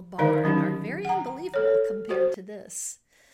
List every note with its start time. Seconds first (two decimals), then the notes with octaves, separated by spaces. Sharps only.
0.18 D3 D#3 D#4 A#4 D5 F5
0.44 F#3 C#4 D#4 G4
1.05 F#5 A#5
1.54 A4 C#5
2.09 F#4 C5